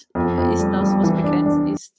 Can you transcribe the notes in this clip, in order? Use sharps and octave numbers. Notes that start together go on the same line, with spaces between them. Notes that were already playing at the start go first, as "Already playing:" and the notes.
F2
F2
G3
G3
E3
D4
D4